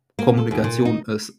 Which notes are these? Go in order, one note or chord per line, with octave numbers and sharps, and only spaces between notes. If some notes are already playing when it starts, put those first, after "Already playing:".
A#3
A4
D#2
A#2
D#4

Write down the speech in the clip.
Kommunikation ist.